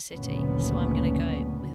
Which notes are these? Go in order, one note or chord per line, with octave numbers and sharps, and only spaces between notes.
F#1 D2 A#2 D#3 B3 C#4